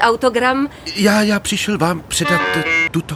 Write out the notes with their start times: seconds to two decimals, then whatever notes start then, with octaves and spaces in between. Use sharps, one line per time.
2.25 D4
2.39 F#2
2.65 E3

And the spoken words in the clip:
autogram? Já, já přišel vám předat tuto